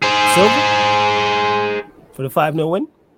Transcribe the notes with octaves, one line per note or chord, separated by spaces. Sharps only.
G#4 C5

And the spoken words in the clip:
Silva for the five 0 win.